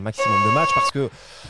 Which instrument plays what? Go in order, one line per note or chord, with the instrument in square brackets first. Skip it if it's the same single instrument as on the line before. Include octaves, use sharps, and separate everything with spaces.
[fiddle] C#5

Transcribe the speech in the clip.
maximum de matchs parce que